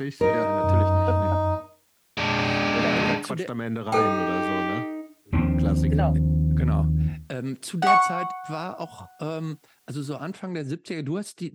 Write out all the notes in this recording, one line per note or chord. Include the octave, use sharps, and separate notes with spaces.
D#4 A#4
F#2
G#3 D4
D#4 G4 A4 G5
D#2 F3 C4 D4
F#5 C#6